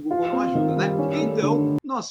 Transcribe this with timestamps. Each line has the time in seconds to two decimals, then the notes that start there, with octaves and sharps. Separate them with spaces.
0.11 F4
0.32 C4
0.55 D#3
0.77 G3
0.99 C#4
1.21 A3
1.42 D3